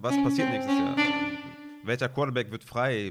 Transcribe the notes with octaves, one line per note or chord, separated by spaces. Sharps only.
C#4
C4
C#4
D4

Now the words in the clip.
Was passiert nächstes Jahr? Welcher Quarterback wird frei?